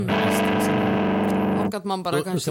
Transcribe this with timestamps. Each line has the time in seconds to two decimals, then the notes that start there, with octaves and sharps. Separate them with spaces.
0.09 G2 A3